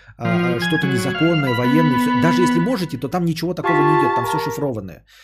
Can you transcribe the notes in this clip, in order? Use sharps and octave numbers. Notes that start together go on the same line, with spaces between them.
F3
G#5
F#3
F5
B5
B3
F4 G4 A5 C#6 B6
A#4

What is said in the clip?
а, а, что-то незаконное, военное. Все. Даже если можете, то там ничего такого не идет, там все шифрованное.